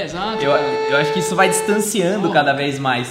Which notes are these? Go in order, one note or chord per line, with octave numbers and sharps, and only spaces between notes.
A4
A4